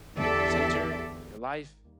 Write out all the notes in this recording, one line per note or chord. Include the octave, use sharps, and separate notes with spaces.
E2 D3 G4 A4 D5 E5